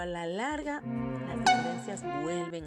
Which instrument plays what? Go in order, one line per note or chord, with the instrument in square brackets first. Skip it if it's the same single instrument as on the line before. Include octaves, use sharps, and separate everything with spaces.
[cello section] C3 A#3
[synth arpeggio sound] F#5
[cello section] F4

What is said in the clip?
a la larga las diferencias vuelven